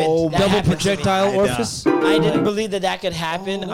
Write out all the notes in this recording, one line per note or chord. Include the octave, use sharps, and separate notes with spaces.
D#4 F4 G4 B4 B5
D#4 A#4 A#5
E3
C3 G#3 C#4 E4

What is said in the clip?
That double happened to me. projectile I orifice. I didn't Like- believe that that could happen Oh.